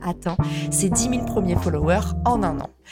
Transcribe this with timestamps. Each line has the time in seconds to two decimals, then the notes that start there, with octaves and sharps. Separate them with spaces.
0.38 D3 E3 C4 D4
0.91 D1 G2 A#3
1.55 F2 C4
1.81 D#2 F3
2.34 D1 C#4